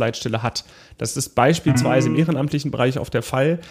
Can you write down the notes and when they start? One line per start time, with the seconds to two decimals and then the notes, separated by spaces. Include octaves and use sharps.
1.68 C3
1.74 B2
1.81 D#3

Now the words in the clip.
Leitstelle hat. Das ist beispielsweise im ehrenamtlichen Bereich auf der Fall.